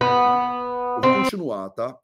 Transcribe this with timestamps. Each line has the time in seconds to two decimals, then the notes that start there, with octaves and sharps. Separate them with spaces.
0.01 B3
1.03 C4